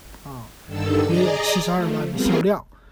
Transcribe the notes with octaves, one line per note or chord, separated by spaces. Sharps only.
G2 D3 D#3 A4 E6
G#4 D5 D#5 A#5
F3 A3
G3 B3 C4 F4 G#4 A#4